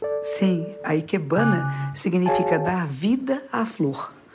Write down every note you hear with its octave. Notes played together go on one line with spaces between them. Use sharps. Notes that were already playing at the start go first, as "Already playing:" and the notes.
A4 D5
C#3 G#5 D6 F#6
F#4 G#4 C#5 F5 G#5 A5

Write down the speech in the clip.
Sim, a ikebana significa dar vida à flor.